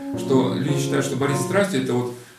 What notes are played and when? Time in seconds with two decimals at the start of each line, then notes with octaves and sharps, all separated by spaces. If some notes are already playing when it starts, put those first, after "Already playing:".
Already playing: C#4
0.14 A#2 F#3
0.68 C#3 F3
1.21 A#2 F#3 F4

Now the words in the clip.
что люди считают, что борись страстью, это вот